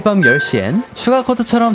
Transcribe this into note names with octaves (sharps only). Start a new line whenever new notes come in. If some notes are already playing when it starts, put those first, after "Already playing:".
G6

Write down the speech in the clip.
밤 10시엔 슈가코드처럼